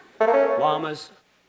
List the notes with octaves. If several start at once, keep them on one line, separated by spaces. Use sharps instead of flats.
A3
A#3
C#4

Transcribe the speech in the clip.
Llamas,